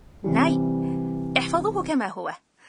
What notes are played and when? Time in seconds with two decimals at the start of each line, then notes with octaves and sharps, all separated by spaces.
0.24 C3 E3 G3